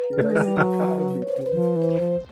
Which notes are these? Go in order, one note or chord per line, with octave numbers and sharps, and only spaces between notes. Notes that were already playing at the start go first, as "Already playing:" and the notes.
Already playing: B4
A3
G#3
G3
F#3
C#5
C5
B4
F3
B4
E3
C5
F3 C5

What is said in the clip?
Vai ser caro, bicho.